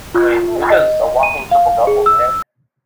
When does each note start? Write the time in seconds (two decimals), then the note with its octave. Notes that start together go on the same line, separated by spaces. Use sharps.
0.14 F4
0.70 D#5
1.23 D#7
1.51 F5
1.87 G#4
2.06 E6